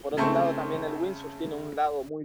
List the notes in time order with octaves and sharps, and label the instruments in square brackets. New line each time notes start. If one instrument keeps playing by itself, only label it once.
[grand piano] C#3 A3 C4 A5 C6 C#6